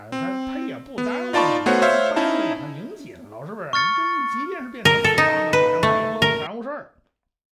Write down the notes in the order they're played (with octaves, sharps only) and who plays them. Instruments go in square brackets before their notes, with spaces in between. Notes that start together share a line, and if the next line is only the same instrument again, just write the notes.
[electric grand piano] C4
B3
D#4 F4 D5 A5 B5 C#6
A3 B3 F#4 C5 C#5 F#5
C5 C#5 E5 F5
C#4 D#4 E4 A5
[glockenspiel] C#6 F6 A6 C#7
[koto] A#4
A4
D#4
B4
A3
A#4